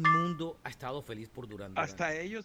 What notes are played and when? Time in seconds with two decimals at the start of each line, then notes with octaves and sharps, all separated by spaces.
0.05 D6 A6 C7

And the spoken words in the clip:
mundo ha estado feliz por Duran Duran. Hasta ellos